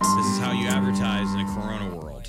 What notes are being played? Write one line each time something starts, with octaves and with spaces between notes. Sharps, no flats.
G2 C6
G3
G2
G2